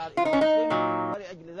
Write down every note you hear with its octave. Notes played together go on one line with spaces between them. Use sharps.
F4
D#4
C#4
D#4
A#2 F#3